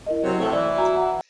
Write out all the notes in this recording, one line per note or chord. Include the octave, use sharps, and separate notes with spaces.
E4 A#4 D#5
C3 F#3
A3 C4
E3 E4 D5
F#4 G#5 A#5
F#5 A#5